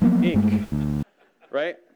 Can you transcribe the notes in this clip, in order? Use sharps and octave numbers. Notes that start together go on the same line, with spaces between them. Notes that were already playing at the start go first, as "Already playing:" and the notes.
F3 F#3 A#3 B3
G2 G#3 A3
D2